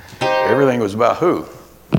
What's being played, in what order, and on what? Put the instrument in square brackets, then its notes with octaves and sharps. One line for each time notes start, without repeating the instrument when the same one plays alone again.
[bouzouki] D#4 G4 [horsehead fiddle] C5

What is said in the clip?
Everything was about who?